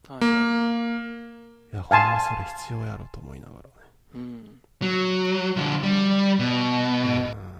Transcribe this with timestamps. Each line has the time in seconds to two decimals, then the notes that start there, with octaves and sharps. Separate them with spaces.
0.21 A#3
1.91 F5 G#5 A5 C6
4.82 F#3
5.57 D3 F3
5.83 G3
6.39 B2